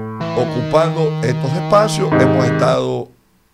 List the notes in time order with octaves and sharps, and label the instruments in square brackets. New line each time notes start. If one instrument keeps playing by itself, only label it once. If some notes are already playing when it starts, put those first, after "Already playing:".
Already playing: [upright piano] A2
[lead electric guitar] E3
D#3
[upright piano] G#2 C3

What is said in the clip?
ocupando estos espacios, hemos estado